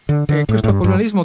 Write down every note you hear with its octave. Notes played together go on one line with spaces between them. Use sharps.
D3
D3
A2
A2
G2
G2